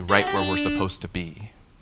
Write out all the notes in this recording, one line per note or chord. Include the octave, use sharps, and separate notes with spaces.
A3
F#4
G4
D4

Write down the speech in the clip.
right where we're supposed to be.